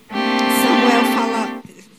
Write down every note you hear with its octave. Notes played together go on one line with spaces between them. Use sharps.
A3 A#3 C4 D4 G4 A4